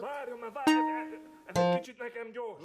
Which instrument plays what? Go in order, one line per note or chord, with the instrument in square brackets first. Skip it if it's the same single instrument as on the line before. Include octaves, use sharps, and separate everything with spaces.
[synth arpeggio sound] D#4 A#5
[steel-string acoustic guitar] F3